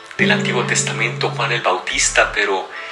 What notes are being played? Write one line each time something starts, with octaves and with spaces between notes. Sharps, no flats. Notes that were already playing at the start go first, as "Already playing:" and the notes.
C#3 G3 A3 C#5
D1